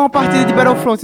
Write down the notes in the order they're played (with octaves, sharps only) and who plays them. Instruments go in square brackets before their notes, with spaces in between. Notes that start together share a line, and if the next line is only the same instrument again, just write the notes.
[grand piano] D#3 [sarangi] F#3
[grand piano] C#3
C3
C#3
D#3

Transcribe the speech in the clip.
uma partida de Battlefront